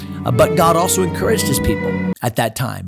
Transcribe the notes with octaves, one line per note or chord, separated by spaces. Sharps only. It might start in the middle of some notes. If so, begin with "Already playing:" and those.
Already playing: F#2 D3 G3
A4
F#2 D#3 G#3 A#4
B4
F#2 D3 F#3 A3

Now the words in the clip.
Uh, but God also encouraged his people at that time.